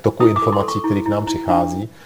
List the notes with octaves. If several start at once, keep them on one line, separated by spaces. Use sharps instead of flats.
E4 D#6
D6
A4
C6
A4
C#6
E4
E4
E4
D4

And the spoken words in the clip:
toku informací, které k nám přichází.